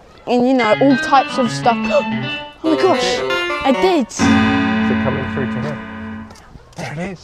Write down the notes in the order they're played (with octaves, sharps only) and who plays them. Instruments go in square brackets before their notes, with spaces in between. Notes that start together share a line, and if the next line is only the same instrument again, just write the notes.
[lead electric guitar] G#4
C#3
D#4
D4
B3
C#3
A3
A5
A3
C3
D4
[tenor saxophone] C3
C4
B3
C3
F4
D4
F#3
[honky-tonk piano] F#2 A2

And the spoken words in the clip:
and you know, all types of stuff. Oh my gosh, it? I did. Is it coming through to here? There it is.